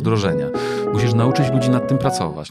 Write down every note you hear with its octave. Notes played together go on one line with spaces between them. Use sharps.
G#3
B4
B3
B2 G#4
G#3
G#4
B3 F#4
G#4
E3 C#5
F#5
G#3 E5
E5
B3 C#5
B2 C#5
F#3 F#5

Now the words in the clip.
wdrożenia, musisz nauczyć ludzi nad tym pracować.